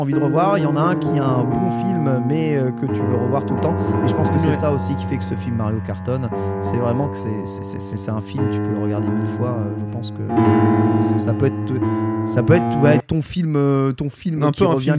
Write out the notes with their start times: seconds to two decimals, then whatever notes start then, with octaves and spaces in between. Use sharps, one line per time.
0.12 D#3
0.26 D#3
0.36 E3
0.59 D#3
0.82 D3
1.05 C#3
1.27 C3
1.51 A#2
2.88 G#2
3.00 G2
3.11 G#2
3.50 F#2
3.57 G2
3.80 G#2
3.87 A2
3.94 G#2
4.03 G2
4.25 F#2
6.32 G2
6.66 G2
8.38 G#2
8.96 A2
9.07 G#2
10.29 A#2
10.37 A2
10.45 G#2
11.82 A2
12.51 A#2
12.85 B2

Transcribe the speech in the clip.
envie de revoir. Il y en a un qui a un bon film mais euh, que tu veux revoir tout le temps. Et je pense que c'est Ouais. ça aussi qui fait que ce film Mario cartonne. C'est vraiment que c'est un film. Tu peux le regarder mille fois. Je pense que ça peut être. Ça peut être ouais, ton film, euh, ton film Un qui peu un revient film